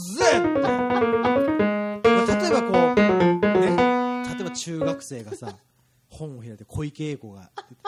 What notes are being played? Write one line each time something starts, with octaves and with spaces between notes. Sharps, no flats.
A#4
F4
D#4
C#4
B3
B3
B3
A#3
A#3
B3
C#4
D#4
G#3
A#3
G#3
A#3
B3
G#3
F#3
F3
G#3
F#3
F3
B3
C#4